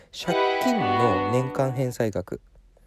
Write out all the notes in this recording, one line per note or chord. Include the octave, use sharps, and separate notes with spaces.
E4 G4 B4 D#5 F#5
B3 D4 F#4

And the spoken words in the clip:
借金の年間返済額